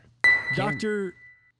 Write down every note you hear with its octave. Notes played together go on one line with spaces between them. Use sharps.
B6